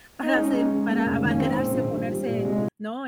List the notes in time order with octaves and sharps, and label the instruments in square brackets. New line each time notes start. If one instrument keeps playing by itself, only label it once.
[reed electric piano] D#4
[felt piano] G#3 [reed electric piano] C#4
[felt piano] G#3
G#3
A#3
F1
D#3
[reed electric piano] C#4
[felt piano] G#3 [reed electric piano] C4
[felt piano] A#1
A#1
G3
G3
A#2
[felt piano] C3 [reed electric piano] G#3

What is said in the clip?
para, para abanderarse o ponerse, ¿no?